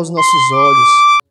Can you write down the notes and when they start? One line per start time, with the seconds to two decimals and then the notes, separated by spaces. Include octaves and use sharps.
0.18 C6
0.54 D6